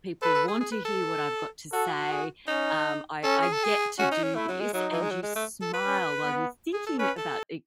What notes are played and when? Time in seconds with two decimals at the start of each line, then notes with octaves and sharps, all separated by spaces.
0.22 A4 B4
0.35 A4
0.48 G#4
0.61 G#4
0.72 B4
0.85 A4
1.73 F#4 A4
2.10 G#4
2.48 C#4 D#4
3.23 C#4 A4
3.42 G#4
3.53 A4
3.64 G#4
3.99 C#4 F#4
4.12 D#4
4.23 C#4
4.36 A3 E4
4.49 F#3
4.60 G#3
4.74 F#3 D#4
4.93 E3
5.02 G#3
5.11 F#3
5.23 G#3
5.36 A3
5.61 A4
5.74 B4
5.86 C#4
6.24 B3
6.74 G#4
6.87 A4
6.99 C#4 B4
7.18 A4